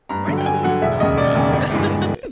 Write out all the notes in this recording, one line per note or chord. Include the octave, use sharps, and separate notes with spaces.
G2 A#5
D3
F#3 G5
G2 G#5
D3 F#3 F#5
E1 E5
D#2 C#3 D#5
E1 D5
D#2 C#3
G1
G2 E3 G#3
G1